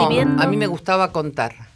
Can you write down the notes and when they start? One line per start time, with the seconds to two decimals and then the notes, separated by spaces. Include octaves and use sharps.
0.01 D#3
0.09 F2
0.18 D3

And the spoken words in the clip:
escribiendo? A mí me gustaba contar